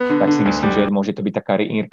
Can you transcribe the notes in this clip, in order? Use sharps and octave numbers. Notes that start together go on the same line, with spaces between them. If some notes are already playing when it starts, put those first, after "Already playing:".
Already playing: B3
D3
D3
D2
G3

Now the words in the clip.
tak si myslím, že môže to byť taká